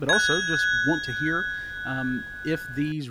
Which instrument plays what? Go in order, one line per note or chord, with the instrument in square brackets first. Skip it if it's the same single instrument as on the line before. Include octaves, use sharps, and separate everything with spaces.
[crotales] F#6 G#6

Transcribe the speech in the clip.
but also just want to hear um, if these